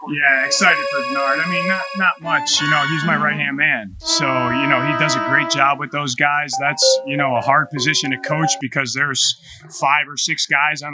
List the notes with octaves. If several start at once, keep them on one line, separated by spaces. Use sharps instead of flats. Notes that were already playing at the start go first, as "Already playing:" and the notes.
C#5 D#7
D4 A5
A#5 C#6 F6 F#6 G#6 A6
G#3 A#3
D#4 E4
G5
A#5
C5
F5
D5
F#4
C#4
C#5
G5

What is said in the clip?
Yeah, excited for Dennard. I mean, not not much. You know, he's my right hand man, so you know he does a great job with those guys. That's you know a hard position to coach because there's five or six guys on